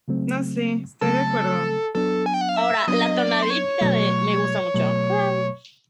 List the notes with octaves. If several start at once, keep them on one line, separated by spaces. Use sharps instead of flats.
C#3 F#3 A3 C4
C#3 F#3 A3 C4 A4
F#3 B3 D4 A4
G#5
G5
F#5
F5
E5
F#3 B3 D4 D#5
D5
C5
C#5
B2 F#3 A3
B2 F#3 A3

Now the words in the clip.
no, sí, estoy de acuerdo. Ahora, la tonadita de me gusta mucho.